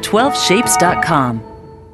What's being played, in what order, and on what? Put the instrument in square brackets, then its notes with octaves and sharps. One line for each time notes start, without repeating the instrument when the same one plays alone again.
[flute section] F#5 A#5 D#6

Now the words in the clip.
12shapes.com.